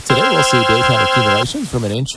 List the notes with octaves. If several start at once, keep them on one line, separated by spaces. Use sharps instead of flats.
C5 G5 C6 E6 F6 G#6